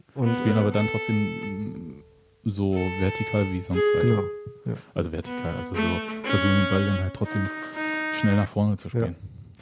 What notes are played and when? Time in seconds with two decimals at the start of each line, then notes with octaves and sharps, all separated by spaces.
0.23 B3
0.73 A4
2.74 A4
3.74 G#4
5.24 B3
5.75 A3
6.24 C#4
7.25 D#4
7.75 D#4